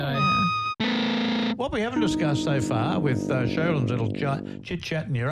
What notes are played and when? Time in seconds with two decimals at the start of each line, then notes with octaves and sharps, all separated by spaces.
0.17 D#6
0.80 A3 B3
1.96 G1 D#4